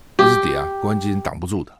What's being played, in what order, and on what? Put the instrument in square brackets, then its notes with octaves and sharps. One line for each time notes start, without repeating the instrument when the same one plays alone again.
[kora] G4